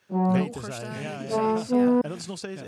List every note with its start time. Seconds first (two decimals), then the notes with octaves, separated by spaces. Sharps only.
0.12 F#3
1.31 A3
1.70 B3